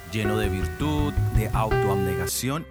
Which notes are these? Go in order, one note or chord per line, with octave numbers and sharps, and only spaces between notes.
F#2 F#4
F2
E2
F2
G2
G#2
A#2
B2
B2 G4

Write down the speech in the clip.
lleno de virtud, de autoabnegación